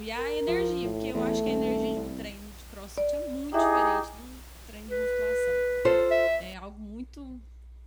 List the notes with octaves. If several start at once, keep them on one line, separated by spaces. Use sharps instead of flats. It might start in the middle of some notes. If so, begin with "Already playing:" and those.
A#4
F3
A2
E2 A3
D#1
C2
D5
D#4 E4 G4 G#4 E5
B4
F4 A4 C5
E5